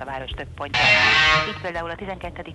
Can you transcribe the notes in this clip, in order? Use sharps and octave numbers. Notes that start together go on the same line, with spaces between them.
B2
G#3
F#2
A2
D#3